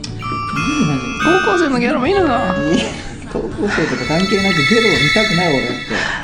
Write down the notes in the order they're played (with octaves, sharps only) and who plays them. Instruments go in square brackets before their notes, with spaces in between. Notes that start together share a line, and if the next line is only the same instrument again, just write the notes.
[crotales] D6 E6 D7 F7
C#6 E6 F6 C7 D#7 E7
D#6 F#6 G6 C#7 E7
[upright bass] G1 D2 [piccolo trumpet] C#5
[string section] E6 A6 B6 C#7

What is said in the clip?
いいなじゃん高校生のギャラ見るな。いや高校生とか関係なくゲロを見たくない俺だって。